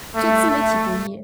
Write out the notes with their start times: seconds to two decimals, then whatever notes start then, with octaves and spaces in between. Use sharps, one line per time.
0.16 A3
0.50 A3